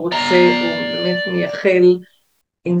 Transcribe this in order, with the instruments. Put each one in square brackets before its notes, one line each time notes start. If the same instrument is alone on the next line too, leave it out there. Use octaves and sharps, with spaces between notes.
[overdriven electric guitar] D5 A#5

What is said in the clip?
רוצה או באמת מייחל, אם